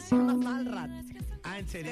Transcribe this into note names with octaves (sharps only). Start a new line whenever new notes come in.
B3